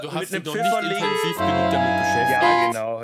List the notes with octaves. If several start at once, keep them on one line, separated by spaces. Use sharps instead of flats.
F5
G#4 A4 B5
F#2 F#3 A3 E4 C5 F5
G2 D#4 G#5
F4 B5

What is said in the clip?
du, du hast mit einem Pfifferling nicht intensiv genug damit beschäftigt. Ja, genau.